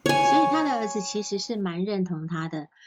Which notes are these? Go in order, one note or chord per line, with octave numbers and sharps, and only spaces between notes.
C#5 G#5